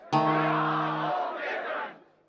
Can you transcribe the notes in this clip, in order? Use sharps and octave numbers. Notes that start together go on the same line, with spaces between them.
D#3 A3